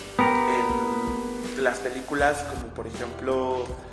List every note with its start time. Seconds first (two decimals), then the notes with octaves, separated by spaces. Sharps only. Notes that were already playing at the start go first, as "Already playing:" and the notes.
0.19 B3 G4 A#4